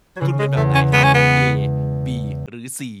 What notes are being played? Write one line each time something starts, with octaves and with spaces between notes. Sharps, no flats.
F#3
C#3 E3
G#3
E2 A3
C#4
G#3 B3
C#4
B3